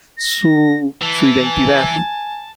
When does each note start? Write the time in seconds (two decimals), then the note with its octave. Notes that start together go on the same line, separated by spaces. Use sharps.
0.17 A#6
1.02 E3 A5
1.44 G#5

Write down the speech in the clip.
su, su identidad.